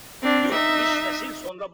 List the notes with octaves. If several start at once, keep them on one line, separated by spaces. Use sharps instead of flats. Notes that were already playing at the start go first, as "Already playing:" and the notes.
C4 D4
D#4 E5